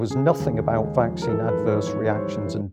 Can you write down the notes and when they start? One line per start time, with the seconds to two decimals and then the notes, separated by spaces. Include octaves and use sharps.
0.10 C#3 G#4
0.40 D#2
0.69 G#3
0.99 F3
1.22 A#4
1.29 E3 A4
1.48 B4
1.58 G#2
1.68 C#5
1.87 G#2 C#5
2.10 C5
2.16 G3 C#5
2.46 E3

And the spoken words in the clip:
was nothing about vaccine adverse reactions and